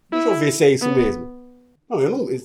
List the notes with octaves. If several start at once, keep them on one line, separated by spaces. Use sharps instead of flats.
E4
B3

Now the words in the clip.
Deixa eu ver se é isso mesmo. Não, eu não.